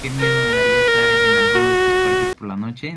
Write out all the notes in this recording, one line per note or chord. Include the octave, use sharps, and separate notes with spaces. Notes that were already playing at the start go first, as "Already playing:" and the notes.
A#4
B4
A#4
F#4